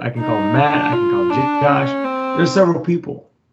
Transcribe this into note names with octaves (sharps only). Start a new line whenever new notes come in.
D#4
D4
F4
D4
C#4
C4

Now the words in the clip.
I can call Matt. I can call Josh. There's several people,